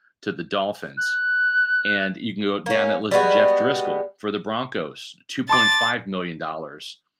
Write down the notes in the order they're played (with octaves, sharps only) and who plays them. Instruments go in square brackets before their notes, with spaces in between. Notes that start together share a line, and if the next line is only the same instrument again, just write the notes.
[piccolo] F#6
[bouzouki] A#3 C#4
G3 G#3 B3 F#4
[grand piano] A5 C6 D6 [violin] A6